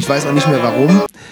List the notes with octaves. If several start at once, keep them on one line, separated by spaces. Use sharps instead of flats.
F4 A#4
F#2 B2 B3
C4 F4 C#5
A#2 E3 C4
D4
A2 G#4 D5